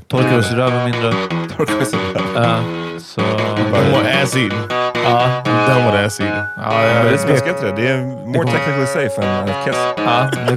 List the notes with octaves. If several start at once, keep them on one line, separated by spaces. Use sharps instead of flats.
G#2
B2
B2
A#2
F#2
E2
G#2
F#2
F#2
E2
F#2
A#2
G#2
A#2
G#2
F#2
A#2
A#2
B2
A#2
B2
G#2
G#2
C#3
C#3
B2
C#3
B2
G#2
B2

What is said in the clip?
Torkar oss i det. röven mindre. Torkar oss i röven. Ja, så... bara- No more ass eating. Ja, I'm done with ass eating. ja, Ja, men det är som jag det, skrev till dig, det är more kommer- technically safe än än ett kiss. ja, det